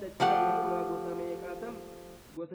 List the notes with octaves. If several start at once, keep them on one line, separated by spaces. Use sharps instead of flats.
F3 A3 G4 F#5